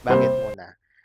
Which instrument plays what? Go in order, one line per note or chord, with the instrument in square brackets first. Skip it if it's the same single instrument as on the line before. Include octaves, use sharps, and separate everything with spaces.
[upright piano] C3 G3 A#3 C5